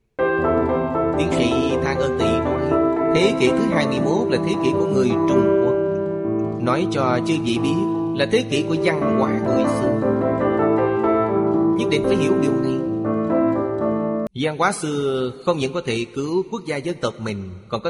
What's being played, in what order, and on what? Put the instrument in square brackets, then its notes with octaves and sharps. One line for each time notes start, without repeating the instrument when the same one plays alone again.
[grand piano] E3 G4 C5
E2
E4 A4
C3
G4 C5
E2
E2 E4 A4
E2 D4 G4
E2 C4 E4
C3 E4 A4
E2 G4 C5
E2
G4 C5
E2
E4 A4
E2
E3 D4 G4
C3
E4 A4
C3
E4 A4
E3
E3 C4 E4
E3
C4 E4
E3
A3 D4
E3
G2 E3
E3 G3
E3
G2 E3
G2 G3
G2
E3
E3 G3
G2
E3
E3
E3
A2
E3
E3
A2
E3
A2
E3
A2 E3
A2
E3
A2
A2
E3 G3
E3
G3
E3
A3 D4
A2
A2 D4 G4
A2 C4 E4
C4
E3 A3 D4
A2 A3 D4
A2 G3 C4
E3 C4 E4
A2 D4 G4
E3 E4 A4
A2 G4 C5
A2
E4 A4
A2
G3
E3
A2 E3
A2
G3
A2
G3 C4
E3
A2
E3
E3
A2
E3 A3 D4
E3
C4 E4
A2
D4 G4
A2
E3 A3 D4
E3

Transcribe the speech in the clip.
Tiến sĩ Thang Ân Tị nói, Thế kỷ thứ 21 là thế kỷ của người Trung Quốc. Nói cho chư vị biết Là thế kỷ của văn hóa người xưa. Nhất định phải hiểu điều này. Văn hóa xưa không những có thể cứu quốc gia dân tộc mình Còn có